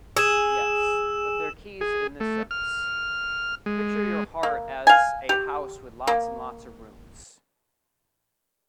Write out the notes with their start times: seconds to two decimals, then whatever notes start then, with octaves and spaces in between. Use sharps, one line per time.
0.17 G#4 E6 E7
1.81 G#4
2.20 A3
2.51 F6
3.66 G#3
4.43 A#3
4.87 F5 G#5
5.29 G4
6.07 A#3